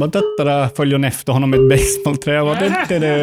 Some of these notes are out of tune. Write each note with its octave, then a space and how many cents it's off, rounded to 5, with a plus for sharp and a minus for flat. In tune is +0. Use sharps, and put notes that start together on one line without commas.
G#4 +30
G4 +20